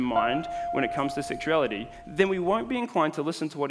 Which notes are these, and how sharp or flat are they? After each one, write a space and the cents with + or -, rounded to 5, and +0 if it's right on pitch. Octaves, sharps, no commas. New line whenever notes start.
F5 -15